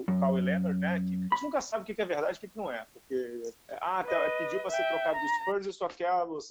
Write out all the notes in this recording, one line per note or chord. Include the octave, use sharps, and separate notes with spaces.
F#2
B5
B4 D#5
E5 G5
A#5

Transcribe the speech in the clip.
Kawhi Leonard, né? Que a gente nunca sabe o que é verdade e o que não é. Porque, é, ah, até, pediu para ser trocado do Spurs e só quer a Los